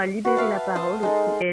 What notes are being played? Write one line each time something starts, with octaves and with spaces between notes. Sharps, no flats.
F#4 B4
E5 F5 A5
C5 A5 D#6
G#3 D#4 A4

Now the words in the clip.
à libérer la parole aussi. Et